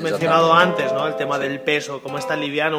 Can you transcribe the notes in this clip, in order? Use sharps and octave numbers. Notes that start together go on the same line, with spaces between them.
D3
E3
F3
G#3
A3
C4
C4
B3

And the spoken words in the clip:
mencionado antes, ¿no? El tema del peso, como está liviano,